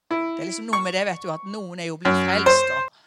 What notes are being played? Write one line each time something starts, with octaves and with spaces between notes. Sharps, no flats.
E4
C#6
F#2
C5